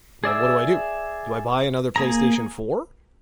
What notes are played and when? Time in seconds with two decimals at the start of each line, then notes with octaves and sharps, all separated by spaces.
0.24 G#4 D5 E5 E6
1.96 A#3 G#4 A#5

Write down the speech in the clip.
Well, what do I do? Do I buy another PlayStation 4?